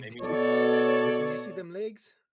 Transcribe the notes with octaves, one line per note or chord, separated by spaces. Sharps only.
B2 A4 C#5 D5